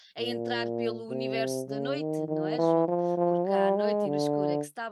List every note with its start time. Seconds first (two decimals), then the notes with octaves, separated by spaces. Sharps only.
0.19 A#2
1.10 C3
1.69 C#3
1.99 D#3
2.28 D#3
2.58 E3
2.88 F3
3.17 F3
3.47 G3
3.77 G#3
4.07 D3